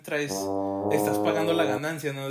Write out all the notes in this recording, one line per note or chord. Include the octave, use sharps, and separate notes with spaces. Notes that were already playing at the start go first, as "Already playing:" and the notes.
G2
G#2
G#2